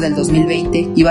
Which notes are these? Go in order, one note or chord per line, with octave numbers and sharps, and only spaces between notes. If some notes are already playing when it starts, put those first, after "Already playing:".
Already playing: G3
F3 G4
F4
F3
G4
G2
G4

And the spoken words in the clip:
del 2020 iba